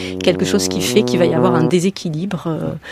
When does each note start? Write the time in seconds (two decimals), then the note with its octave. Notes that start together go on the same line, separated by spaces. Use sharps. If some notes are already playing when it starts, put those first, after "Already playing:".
Already playing: F#2
0.87 B2
1.35 B2